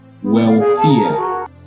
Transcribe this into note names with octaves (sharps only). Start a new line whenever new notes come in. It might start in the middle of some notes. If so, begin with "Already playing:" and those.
B3
D5
F5
G#4
A5
A#5
A#4
F#4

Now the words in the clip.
will hear